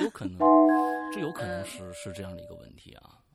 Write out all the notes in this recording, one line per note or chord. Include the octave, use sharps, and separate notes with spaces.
D#4 B4 E5 F#5 G#5 C6
G#6
D5